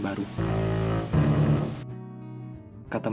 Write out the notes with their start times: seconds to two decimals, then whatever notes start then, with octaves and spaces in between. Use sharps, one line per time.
0.38 A1
1.13 D#2 A2 D3